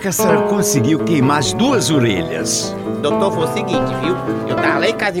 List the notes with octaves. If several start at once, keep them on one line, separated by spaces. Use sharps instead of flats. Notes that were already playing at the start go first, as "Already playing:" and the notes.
A3
F#3 G#3
F#3
A2
A2
F#3
F#3
B2
B2
E3
A2
G3
A2
E3 A3
C3
B3
G3
C4
C3
C4
E3 C#4
A2
G3 E4
F4
E4
A2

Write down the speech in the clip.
que a senhora conseguiu queimar as duas orelhas? Doutor, foi o seguinte, viu? Eu tava lá em casa